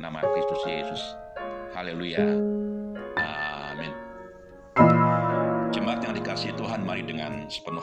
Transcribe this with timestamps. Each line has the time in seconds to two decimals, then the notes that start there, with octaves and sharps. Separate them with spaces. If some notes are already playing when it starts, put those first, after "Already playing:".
0.23 G#4 C#5
2.17 G#3
3.17 A6
4.76 A#2 E3 D#5 B5 E6 C7